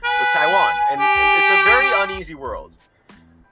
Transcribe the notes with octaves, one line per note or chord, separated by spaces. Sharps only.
B4 G#5
G4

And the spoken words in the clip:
with Taiwan, and it's a very uneasy world.